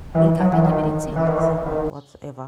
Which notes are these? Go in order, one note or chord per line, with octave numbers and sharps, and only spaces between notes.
E3
F#3
E3
D#3
E3
D#3
E3
D#3